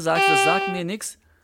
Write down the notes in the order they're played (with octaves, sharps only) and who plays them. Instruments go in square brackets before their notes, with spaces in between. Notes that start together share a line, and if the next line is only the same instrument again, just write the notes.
[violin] G4